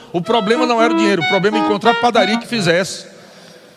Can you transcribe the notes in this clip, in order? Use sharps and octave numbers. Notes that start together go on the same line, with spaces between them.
E5
D#4
D#4
E4
F#5
D#4 G#4
A#4
B3 F#5
A#3
C#3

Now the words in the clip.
O problema não era o dinheiro, o problema é encontrar padaria que fizesse.